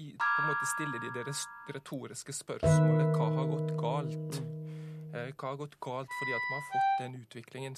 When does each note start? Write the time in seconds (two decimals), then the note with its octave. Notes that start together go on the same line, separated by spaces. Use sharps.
0.20 A#5 B5 D6 E6 F6 G#6
2.63 D#3 B4 E5
6.10 B5
6.71 G5